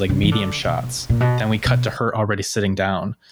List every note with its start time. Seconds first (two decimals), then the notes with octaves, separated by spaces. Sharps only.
0.09 C#3
0.23 E3
0.32 D3
0.65 B2
1.09 A#2
1.20 B2
1.65 B2